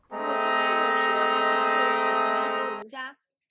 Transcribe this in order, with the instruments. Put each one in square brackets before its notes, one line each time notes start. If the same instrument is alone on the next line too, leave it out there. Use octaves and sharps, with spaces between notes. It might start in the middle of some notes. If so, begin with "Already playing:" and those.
[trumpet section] G#3 A3 C4 D#5 A#5